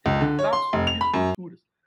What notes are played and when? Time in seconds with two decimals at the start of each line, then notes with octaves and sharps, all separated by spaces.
0.06 C#2
0.21 D3
0.39 C#5
0.53 C6
0.73 F1
0.87 F7
1.01 B5
1.14 F#2